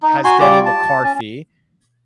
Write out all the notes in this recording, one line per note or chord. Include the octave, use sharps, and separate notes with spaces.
D#4
F#4 G#5 C6
G3 F4 D5 D6
A5
C#4